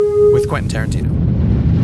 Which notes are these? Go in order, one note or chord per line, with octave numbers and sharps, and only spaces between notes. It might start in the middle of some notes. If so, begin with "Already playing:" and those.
Already playing: G#4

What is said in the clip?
with Quentin Tarantino.